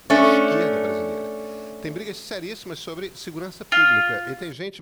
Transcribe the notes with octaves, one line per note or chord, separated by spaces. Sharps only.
A3 C#4 D4
F4